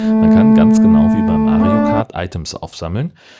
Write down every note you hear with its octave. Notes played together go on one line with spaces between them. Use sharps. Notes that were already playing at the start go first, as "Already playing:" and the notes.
Already playing: A3
A3
D4